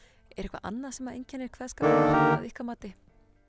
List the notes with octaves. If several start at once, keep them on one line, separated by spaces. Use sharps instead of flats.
D3 D#3 A#3 D4 A4
G4 A#4